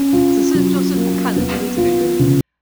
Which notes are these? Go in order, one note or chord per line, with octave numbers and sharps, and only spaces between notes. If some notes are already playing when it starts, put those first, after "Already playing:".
Already playing: C#4
F4
F#3
A#3
B3
F4
C#3